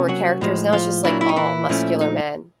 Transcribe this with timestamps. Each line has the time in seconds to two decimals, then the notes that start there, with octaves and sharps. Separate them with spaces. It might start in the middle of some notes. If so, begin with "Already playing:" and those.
Already playing: C3 A#3 C#4
0.08 F#3 F#4
0.41 A2 F3 G#3
0.73 F3 F4
1.04 A#2 E3 F#3 A#3 D4 E4
1.21 E4
1.29 D#4
1.36 E3 E4
1.69 A#2 F3 A3 C#4
2.01 D#4